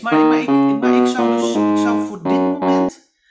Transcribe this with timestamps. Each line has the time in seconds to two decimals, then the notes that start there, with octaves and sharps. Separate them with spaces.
0.11 D#3
0.48 C#3
0.82 B2
1.18 A#2
1.42 A#2
1.55 G#2
2.25 F#2
2.61 F#2